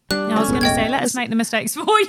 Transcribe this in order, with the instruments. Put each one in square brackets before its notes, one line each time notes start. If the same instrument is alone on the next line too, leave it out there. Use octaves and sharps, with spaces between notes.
[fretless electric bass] G3 [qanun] D4 [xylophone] F#6
[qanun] A3 C#4
[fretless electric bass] E1 A1 E2
[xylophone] D#5 G5 G#6